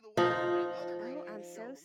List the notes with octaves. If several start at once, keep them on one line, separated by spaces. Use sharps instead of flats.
F3 D#4